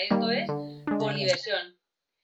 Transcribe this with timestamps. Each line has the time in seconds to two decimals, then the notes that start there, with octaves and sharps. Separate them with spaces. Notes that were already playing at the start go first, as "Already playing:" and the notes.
0.11 D#3 G3 A#3
0.49 D3
0.87 G#3 D4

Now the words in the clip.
Esto es Por diversión.